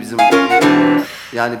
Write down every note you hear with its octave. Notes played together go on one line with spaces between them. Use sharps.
F5 G#5
C#4 F4 A#4
F#5
B2 E3 C4 D4